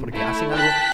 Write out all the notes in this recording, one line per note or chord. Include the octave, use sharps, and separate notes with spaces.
A3 E4
G5 A5 F#6 B6